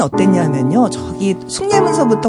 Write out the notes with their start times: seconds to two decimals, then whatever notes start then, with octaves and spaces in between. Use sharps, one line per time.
0.12 B2 G#3 D4
1.71 D3 A3 E4 G#4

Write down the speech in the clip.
어땠냐 하면 보면요. 저기 숭례문서부터